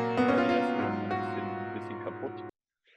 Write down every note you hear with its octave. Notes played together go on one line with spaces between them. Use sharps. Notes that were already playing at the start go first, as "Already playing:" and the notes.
Already playing: A#2 F#3 A#3 F#4
B3
C#4
F4
F4
G#2 F#3
F#4